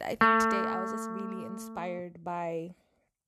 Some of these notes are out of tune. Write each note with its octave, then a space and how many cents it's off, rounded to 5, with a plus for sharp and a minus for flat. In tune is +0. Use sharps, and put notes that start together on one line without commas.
A3 +30